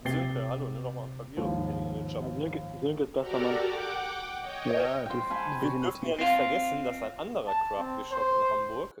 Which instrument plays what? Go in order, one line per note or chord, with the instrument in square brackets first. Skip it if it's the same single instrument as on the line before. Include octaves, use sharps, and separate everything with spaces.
[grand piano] C3 G5 A6 C7 G7
D#2 G#2 F3
[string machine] F#4 G4 A4 A#4 D5 A#5
F#5 G5 D6
C#5 D#5 G5
[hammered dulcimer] C5 G5
G#5 A5 B5
C#5
[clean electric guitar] C4 F4
[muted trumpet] A5
C4
C5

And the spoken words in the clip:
Sönke, hallo, nimm doch mal ein paar Biere vom Henning in den Shop. Also Sönke, Sönke ist bester Mann. Ja, def Wir dürfen ja definitiv. nicht vergessen, dass ein anderer Craft Beer Shop in Hamburg